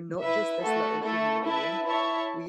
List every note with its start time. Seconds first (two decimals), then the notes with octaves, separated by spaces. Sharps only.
0.20 E4 B4 E5
0.62 A3 F#4 A4
1.04 A3 E4 A4
1.45 E4 B4 E5 A5
1.86 E4 C#5 E5 A5